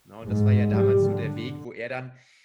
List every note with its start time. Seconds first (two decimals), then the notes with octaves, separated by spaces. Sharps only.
0.24 G#2
0.71 G3
1.04 D3